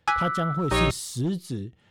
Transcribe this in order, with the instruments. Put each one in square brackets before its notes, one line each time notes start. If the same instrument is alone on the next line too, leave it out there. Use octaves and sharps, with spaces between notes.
[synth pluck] G#5 [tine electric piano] D6 F#6 B6 [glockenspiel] E6
[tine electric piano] A#1 G4 [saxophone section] D#4 C#5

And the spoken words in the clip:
它将会是实质